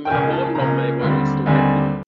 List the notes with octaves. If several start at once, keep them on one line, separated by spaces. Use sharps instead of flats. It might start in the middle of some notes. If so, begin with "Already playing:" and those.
G5
C#2 C#3 F3 A#3 C#4 G#5
A5
C#2 C#3 F3 A#3 C#4 A#5
D#2 D3 G3 C4
D#2 D3 G3 C4 G#5